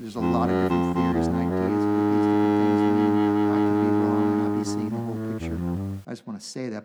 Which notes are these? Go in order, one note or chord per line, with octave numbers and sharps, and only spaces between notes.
F2
F#2
F2
F2
E2
F2
F#2
G#2
G#2
A#2
A2
E2
F2
G2